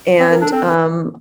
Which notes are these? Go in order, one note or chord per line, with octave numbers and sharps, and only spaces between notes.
C4
A#4
D4 A4
C4 A4